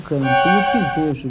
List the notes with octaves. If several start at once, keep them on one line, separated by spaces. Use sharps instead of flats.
C#5 F#5 G5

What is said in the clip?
campo e o que vejo